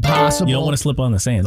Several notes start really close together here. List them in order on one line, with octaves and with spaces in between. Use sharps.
F5 D5 B4 A4 D4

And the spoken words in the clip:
possible. you don't want to slip on the sand.